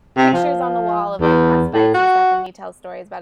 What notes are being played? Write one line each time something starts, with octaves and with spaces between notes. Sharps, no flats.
C3
F3
E2
A2
F#4